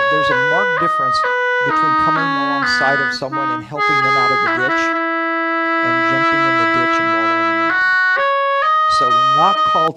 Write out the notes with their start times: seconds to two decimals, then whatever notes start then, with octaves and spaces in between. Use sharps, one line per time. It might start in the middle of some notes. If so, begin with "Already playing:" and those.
Already playing: C#5
0.31 B4
0.78 D#5
1.24 B4
1.70 D#4
2.16 C#4
2.63 B3
3.32 D#4
3.78 G#4
4.01 G#4
4.47 E4
4.58 F#4
4.68 E4
4.94 E4
7.70 F#4
8.17 C#5
8.63 D#5
9.09 D#5
9.55 D#5